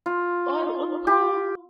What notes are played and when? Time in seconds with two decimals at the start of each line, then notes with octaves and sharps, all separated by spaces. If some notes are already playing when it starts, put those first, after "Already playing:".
0.06 F4
1.07 G4